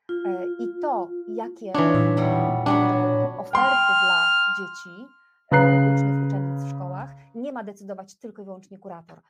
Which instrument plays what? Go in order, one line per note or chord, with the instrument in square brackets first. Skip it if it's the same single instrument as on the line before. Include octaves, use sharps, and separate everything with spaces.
[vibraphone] F4
[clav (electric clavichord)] E3 D4 [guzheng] D#4 F4 C#5
[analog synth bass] A#2 [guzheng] E5
[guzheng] E2 B2 G3
[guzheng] F#3 B3 F#4 [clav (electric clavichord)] D4
[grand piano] G5 C6 [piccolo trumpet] F6
[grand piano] C#3 B4 A#5 F#6 C7